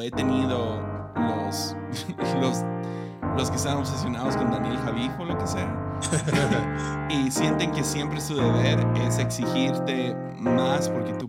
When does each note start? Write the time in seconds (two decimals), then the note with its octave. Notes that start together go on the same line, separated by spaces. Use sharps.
0.12 G1 G2 D#3 G#3
1.15 G2 D#3 A#3
2.18 A#2 F3 A#3 D4 G4
3.22 G1 F2 D3
4.25 D2 C3 D#3 G#3
5.29 G1 F2 D3
6.32 D2 D3 G3
7.36 D2 D3 G3 A#3 D#4
8.38 A#1 A#2 F3 G#3 D#4
9.42 C3 F3 C4 D#4
10.46 G#2 F3 C4 D#4 G4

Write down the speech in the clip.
he tenido los, los los que están obsesionados con Daniel Javif o lo que sea, y sienten que siempre su deber es exigirte más porque tú